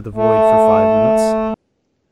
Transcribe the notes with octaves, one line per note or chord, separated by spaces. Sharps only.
A3